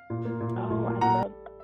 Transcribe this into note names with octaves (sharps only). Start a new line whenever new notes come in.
A#2
A#3
A#2
F#3
A#2
A#3
A#2 F#5 A#5